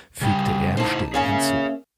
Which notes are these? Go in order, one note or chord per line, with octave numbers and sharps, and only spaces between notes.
C#3 G3 G5
A2 D#4 E4 C5 A5
A#3 C#4 G#4 C#5 E5 G#5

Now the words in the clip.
fügte er im stillen hinzu.